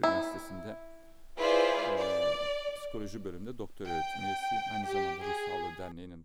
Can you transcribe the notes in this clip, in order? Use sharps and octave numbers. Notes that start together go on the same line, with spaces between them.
E4
E4 F4 G#4 B4 C5 D5
D5
G5
G4
G#4